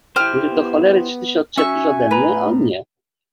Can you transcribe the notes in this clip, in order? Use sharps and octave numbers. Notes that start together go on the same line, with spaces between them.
E4 G4 C5 F6
B3
C#4 F#4 E5 G#5 C#6
A2 B4 A#5